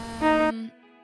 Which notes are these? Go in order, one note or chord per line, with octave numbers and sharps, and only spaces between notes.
D#4